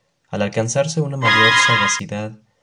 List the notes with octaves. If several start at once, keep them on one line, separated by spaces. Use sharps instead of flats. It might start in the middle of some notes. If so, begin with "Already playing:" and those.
B5 C6 D#6 F6 G#6 A#6